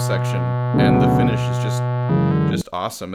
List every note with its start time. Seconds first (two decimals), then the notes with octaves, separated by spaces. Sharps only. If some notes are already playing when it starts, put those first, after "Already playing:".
Already playing: B2
0.74 D2 C#3 F#3 B3
2.09 F#2 C#3 E3 G#3
2.31 D3